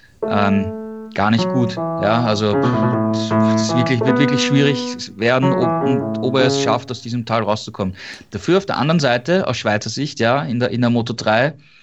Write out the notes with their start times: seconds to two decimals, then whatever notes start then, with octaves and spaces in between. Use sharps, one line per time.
0.22 A3
1.38 F#3
1.77 E3
2.53 C#3
2.63 B2
2.73 A2
2.83 B2
2.92 A2
3.31 A2
3.69 E3
4.01 A3
4.08 B3
5.42 F#3
5.61 E3
5.81 C#3
6.01 A2
6.39 C#3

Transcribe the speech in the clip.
ähm, gar nicht gut. Ja, also es wirklich, wird wirklich schwierig werden, ob, und ob er es schafft, aus diesem Tal rauszukommen. Dafür auf der anderen Seite, aus Schweizer Sicht, ja, in der, in der Moto 3,